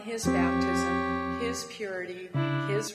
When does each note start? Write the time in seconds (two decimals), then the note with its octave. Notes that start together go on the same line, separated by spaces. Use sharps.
0.23 E2 F3 C4 G4 C#5
2.35 C#3 D4 E4